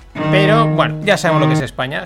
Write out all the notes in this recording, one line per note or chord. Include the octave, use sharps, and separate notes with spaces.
D#3
D#3